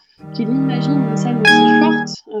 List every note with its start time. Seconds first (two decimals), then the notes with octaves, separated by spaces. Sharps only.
0.22 D#3 G3
1.45 A#3 D#4 G#4 G#5 G#6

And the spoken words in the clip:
qu'il imagine une scène aussi forte